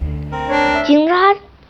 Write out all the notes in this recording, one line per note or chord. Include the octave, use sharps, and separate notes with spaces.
D2 C#3
C4 A#4
D4 C#5
E5